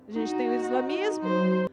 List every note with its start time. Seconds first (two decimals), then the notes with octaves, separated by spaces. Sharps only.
0.16 D#4 F#4
1.23 F#3 C5